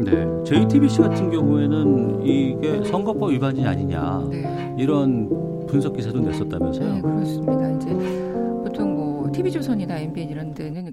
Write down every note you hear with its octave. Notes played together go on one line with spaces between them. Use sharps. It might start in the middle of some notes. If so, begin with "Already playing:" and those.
Already playing: G3 B3
E3
A2
E3
A2
G3
E3
G#3
C#3
C#3
C#3
F4
G3
E3
G3
D#3
C4
D#3
C4
F#3
A#3
D4
C#3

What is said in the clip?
네. JTBC 같은 경우에는 이게 선거법 위반이 아니냐 네. 이런 분석 기사도 냈었다면서요? 네, 그렇습니다. 이제 보통 뭐 TV조선이나 MBN 이런 데는